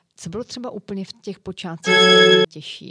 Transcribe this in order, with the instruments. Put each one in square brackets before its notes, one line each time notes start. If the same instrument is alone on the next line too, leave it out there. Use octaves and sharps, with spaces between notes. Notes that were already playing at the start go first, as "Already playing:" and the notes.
[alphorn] F#3 [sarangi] A4 [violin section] G#6